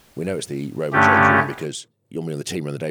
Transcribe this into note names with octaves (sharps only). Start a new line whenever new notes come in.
G2 D3 A3 C#4 G4